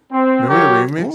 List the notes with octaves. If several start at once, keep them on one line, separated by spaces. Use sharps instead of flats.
C4
F#3 G4 A#4 C#5